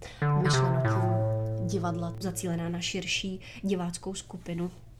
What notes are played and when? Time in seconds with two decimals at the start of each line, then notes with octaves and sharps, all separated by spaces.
0.22 D3
0.45 D3
0.53 C3
0.85 A2